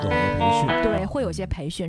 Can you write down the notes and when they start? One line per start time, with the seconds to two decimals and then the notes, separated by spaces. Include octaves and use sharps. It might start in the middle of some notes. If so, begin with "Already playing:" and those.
Already playing: D3
0.11 B3
0.40 A#3
0.69 E3 B3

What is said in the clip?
做很多培训，对，啊会有些嗯培训。